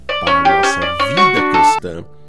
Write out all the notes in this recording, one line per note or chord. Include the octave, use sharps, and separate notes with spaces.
D5
C#4
G4
C#4
D5
C#4
F#4
D4
A4